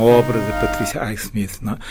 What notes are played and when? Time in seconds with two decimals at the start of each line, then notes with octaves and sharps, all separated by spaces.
0.11 C3 D#4
0.52 G1 F5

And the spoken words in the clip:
obra da Patrícia Highsmith,